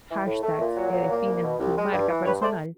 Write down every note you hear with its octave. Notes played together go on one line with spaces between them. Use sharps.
E3
A2
A3
A#2
F#3
A#2
A#3
C2
B2
C2
G#3
G2
E3
G2 B4 C#5
A3 C5 D5